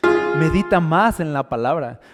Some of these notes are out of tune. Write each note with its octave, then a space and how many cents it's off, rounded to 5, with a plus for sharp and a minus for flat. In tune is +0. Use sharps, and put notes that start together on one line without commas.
F4 +0 G#4 +0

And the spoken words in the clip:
Medita más en la palabra.